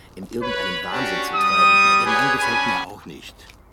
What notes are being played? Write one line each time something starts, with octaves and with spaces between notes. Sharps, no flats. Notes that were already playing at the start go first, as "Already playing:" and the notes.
B4 C#5
C#4 D4 F#4 G4
G3 D#6
G4 G#4 B4 C#5 G#5
C#4 D4 G#5 B5